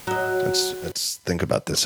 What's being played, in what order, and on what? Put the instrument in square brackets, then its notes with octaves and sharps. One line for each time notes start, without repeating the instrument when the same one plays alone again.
[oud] F#3 D#5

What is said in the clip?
let's let's think about this.